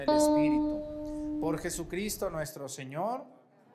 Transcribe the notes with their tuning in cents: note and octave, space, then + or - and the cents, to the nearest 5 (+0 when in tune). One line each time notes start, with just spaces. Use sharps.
D4 +45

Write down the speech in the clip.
el espíritu. Por Jesucristo nuestro Señor,